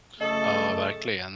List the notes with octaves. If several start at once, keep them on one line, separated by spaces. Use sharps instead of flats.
F#2 C#3 A3 A4 D#5 D#6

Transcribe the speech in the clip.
Ja, verkligen.